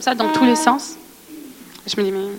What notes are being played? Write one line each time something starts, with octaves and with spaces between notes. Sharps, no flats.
D#4